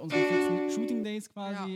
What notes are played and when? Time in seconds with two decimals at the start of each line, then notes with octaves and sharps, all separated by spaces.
0.10 D4 F#4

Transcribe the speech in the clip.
unsere fixen Shooting Days quasi.